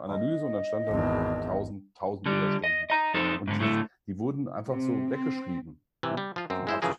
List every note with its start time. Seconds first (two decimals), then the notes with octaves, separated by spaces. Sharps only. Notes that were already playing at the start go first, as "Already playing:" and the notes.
0.12 D#5
0.88 G#1 E2
2.26 D3 G3
2.64 D#5
2.90 D#5 A#5
3.14 F2 D#4 A4 C5
3.48 G#2 D3
3.60 A2 D3 A3
4.68 C3
5.10 C4
6.03 C3 E3
6.17 G3
6.36 F3 F4
6.50 F#2 C4
6.67 G#3 E4 C5
6.82 C#3 E3 F3 G#4 A#4